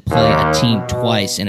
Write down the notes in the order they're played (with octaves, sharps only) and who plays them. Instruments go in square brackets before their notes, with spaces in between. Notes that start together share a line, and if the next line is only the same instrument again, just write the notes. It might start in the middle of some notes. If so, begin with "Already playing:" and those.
[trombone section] D#2
B2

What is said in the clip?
play a team twice in